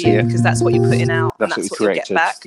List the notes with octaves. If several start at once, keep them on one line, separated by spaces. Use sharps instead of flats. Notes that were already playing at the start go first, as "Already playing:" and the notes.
A#2 F4
A#2
A#2
A#2
F4
A#2 G4
A#2
A#2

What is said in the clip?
See it, it. because that's what you're putting out That's, and that's what what, you'll get back.